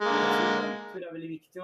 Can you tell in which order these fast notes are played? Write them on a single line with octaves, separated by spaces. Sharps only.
G#3 A#3 D3